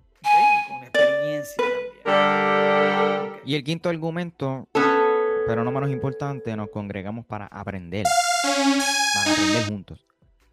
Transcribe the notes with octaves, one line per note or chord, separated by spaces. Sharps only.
G#5
D5
B4
D3 G3 G4 A4 A#4
B3 C#4 A4
F5
C#4
G#5
D#4